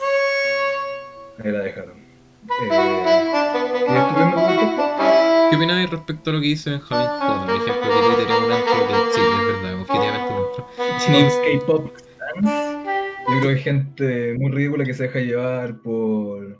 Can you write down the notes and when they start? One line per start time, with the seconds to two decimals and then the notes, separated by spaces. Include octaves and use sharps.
0.02 C#5
2.50 B4
2.71 E4
2.78 F#4
3.06 E4
3.34 D4
3.54 B3
3.74 B3
3.87 D4
3.95 C#4
4.16 C#4
4.36 E4
4.48 F#4
4.57 E4
4.78 D4
4.99 G3 C#4 E4
6.92 D4
7.20 C#4
7.48 A#3
7.69 B3
7.81 B3
7.89 A#3
8.01 A#3
8.10 B3
8.30 A#3
8.52 B3
8.67 A#3
8.72 B3
8.93 A#3
9.13 A#3
9.89 C#4
9.96 B3
10.79 B3
12.46 D4
12.87 G4
13.27 B4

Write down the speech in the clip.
Ahí la dejaron. Eh, ¿Qué estúpido me preguntaste? ¿Qué opináis respecto a lo que dice Benjamín J? Por ejemplo, que Twitter es un antro que, sí, es verdad, objetivamente un antro. K-pop fans. Yo creo que hay gente muy ridícula que se deja llevar por.